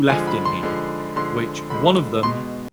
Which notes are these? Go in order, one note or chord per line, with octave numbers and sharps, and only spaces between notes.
D3 F3 G#3 G#5
B5
C6
D3 F3 G#3
D3 F3 G#3 C6
D3 F3 G#3 B5
B2 G#3 C6